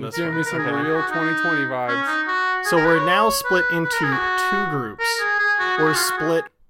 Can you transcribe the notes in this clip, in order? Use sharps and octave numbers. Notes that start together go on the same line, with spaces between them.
A#4
B4
A#4
G#4
F#4
G#4
F#4
D#4
C#4
D#4
F#4
G#4
A#4
B4
C#5
B4
B4
A#4
G#4
F#4
A#4
G#4
G#4
F#4
G#4
F#4
F4
F#4
G#4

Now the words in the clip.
this giving one, me some okay? real 2020 vibes. So we're now split into two groups. We're split